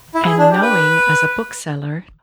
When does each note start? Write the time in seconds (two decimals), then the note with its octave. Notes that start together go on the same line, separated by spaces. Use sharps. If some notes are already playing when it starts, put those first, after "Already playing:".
0.15 E4
0.26 G#4
0.38 D4
0.50 G4
0.62 B4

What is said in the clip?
and knowing as a bookseller